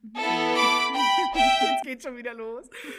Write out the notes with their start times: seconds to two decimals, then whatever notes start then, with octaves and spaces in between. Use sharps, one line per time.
0.16 B3 E4 A4
0.55 B5 D6
0.95 G5 B5
1.35 E5 G5